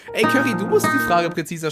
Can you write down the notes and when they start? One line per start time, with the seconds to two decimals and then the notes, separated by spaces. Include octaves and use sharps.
0.08 A#4
0.23 A#2 D#4
0.38 A#2
0.53 F3
0.68 A#2
0.83 A#2 D#4
0.99 A#3
1.13 F3